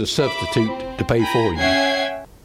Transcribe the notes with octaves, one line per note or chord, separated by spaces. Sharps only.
E5 B5 D6
C4
G5 G#5 A#5 B5
C#4 E5 F#5 G5 G#6 C7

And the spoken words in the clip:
a substitute to pay for you.